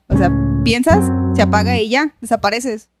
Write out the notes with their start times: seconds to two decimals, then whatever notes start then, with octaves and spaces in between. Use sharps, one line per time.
0.12 C#2 A2 G3 C#4
0.90 F#2 F#3 C4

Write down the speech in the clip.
O sea, piensas, se apaga y ya, desapareces.